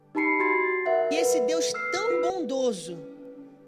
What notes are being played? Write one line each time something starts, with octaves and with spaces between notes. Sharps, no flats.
D#4 G4 A5 B5 C7 C#7
F#4 C6 A6 C7
A#4 E5 F#5
B4
E6 F6 C7
F4 B4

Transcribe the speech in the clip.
que esse Deus tão bondoso